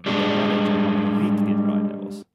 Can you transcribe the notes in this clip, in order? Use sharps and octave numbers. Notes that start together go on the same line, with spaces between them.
G3 G#3 D4